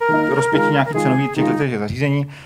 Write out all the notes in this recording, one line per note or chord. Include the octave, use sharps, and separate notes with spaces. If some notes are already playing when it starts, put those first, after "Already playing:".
Already playing: A#4
D#3 A#3 D#4
D#3 G#3 F4
A#4
D#3 G#3 F4 G#4
D#3 G#3 D#4 F4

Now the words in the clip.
rozpětí nějaký cenový těch těch zařízení